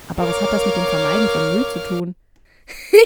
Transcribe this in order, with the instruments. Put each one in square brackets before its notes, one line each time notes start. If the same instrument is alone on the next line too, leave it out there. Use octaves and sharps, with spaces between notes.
[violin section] A#4 C#5 F5 D6 F6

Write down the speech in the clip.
Aber was hat das mit dem Vermeiden von Müll zu tun?